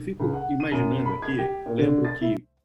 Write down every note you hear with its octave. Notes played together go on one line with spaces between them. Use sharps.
C#2
F#5
D#7
F#2
B5
G#6
G4
A#2
D3
A6
E4